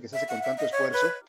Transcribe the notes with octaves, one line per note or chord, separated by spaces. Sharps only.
E5
F#5
E5
D#5
C#5
B4